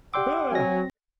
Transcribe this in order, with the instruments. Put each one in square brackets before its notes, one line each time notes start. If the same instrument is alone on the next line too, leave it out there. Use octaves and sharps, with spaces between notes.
[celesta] G4 D5 E6 [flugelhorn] F#5 [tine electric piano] G5 C6 D6
[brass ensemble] F#3 [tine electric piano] C4 A#6 [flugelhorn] G#5